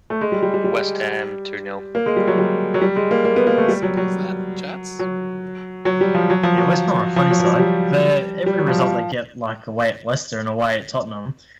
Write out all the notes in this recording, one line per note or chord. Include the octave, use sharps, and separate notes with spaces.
A3
G#3
G3
G3
G3
G3
A#3
G#3
G3
F#3
G3
F#3
G3
G#3
A#3
A#3
B3
A#3
A3
G3
F#3
F#3
F#3
F#3
G3
F3
F#3
F3
F#3
F3
F#3
F3
F#3
G3
G3
F#3
F3
F3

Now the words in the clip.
West Ham two 0 Simple as that. Jatz. Yeah, West Brom are a funny side. For every result they get, like away at Leicester and away at Tottenham,